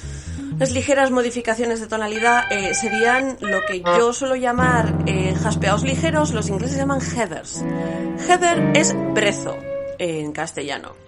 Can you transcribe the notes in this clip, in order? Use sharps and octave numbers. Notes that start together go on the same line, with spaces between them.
C#2
E2
C#4
D#3
F#2
G5
D#5
F3 F5 G#6 A#6
F2 D#3
E3 F#3 B3 C#4
D3 F3 G3 D#4 A#4 D5
C#3 E4
C#5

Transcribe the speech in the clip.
unas ligeras modificaciones de tonalidad, eh, serían lo que yo suelo llamar jaspeados ligeros, los ingleses llaman heathers. Heather es brezo en castellano.